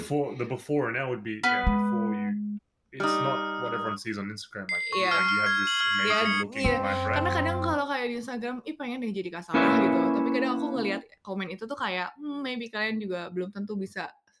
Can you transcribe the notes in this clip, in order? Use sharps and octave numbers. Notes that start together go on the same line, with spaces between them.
B3 B4 F6
G#3
G3 D#4 D#6 F6
C7
C#6
F6
F6
G#6
F#7
F6
D#6
C#7
F#2 C4
A#3 C#4 E4 B4 C#5 E5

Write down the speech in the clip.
before the before and now would be yeah before you it's not what everyone sees on Instagram like, Yeah. like you have this amazing looking yeah. life right Karena kadang kalau kayak di Instagram, ih pengen deh jadi kasarah gitu. Tapi kadang aku ngelihat komen itu tuh kayak, hmm, maybe kalian juga belum tentu bisa